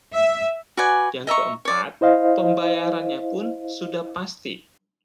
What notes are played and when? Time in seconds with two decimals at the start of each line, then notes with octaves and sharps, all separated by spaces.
0.13 E5
0.77 F#4 B4 D5 G#5
1.27 D#5 E5 A#5 C#6
1.65 C#5 D5
2.01 E4 C5 D#5 F5